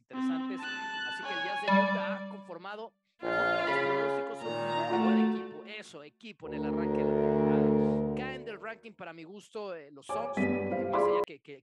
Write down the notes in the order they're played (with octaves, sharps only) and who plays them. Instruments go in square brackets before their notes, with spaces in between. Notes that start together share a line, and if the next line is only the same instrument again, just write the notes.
[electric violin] C4
A5 F#6
C#5 G#5
[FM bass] G3 [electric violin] D5
[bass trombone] A#1 [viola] F4
[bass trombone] C#3 [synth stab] B5
[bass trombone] A#2 [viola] D#3 A#5
[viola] A3 [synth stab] F4 F#4
[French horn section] D2 A#4
[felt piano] C#5 G#5 D6
G2 B3 B6 D#7
G3 C5 F5
F4 G#4 D5 B5 C6 D6